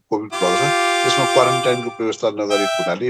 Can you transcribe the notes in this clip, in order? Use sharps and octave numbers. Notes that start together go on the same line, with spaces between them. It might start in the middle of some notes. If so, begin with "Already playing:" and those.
F4 G4 D6
E5 G5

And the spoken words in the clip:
कोभिडको भएको छ त्यसमा क्वारेन्टाइनको व्यवस्था नगरेको हुनाले